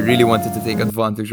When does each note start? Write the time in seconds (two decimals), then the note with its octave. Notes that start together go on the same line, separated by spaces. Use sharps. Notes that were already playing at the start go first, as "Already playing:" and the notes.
Already playing: F#2 D3 F3 G#3 D5
0.08 F5
0.71 A#2 F3 G#3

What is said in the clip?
really wanted to take advantage